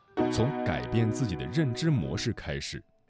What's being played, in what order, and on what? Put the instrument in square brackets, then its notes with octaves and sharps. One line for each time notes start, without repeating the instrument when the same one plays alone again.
[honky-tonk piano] B2 D#4 F#4